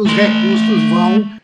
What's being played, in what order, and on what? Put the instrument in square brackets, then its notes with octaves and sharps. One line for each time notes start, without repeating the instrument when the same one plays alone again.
[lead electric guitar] A3 C6